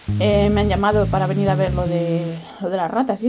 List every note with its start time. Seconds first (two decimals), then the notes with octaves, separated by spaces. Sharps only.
0.08 G#2
0.33 D2
0.52 D#1
0.93 A1
1.13 D3
1.48 D3
1.67 C#2
1.86 E3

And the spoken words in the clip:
eh, me han llamado para venir a ver lo de, lo de las ratas y